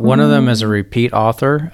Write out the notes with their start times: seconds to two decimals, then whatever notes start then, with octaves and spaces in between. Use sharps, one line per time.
0.04 A3
0.09 C4
0.14 A3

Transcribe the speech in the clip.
One of them is a repeat author.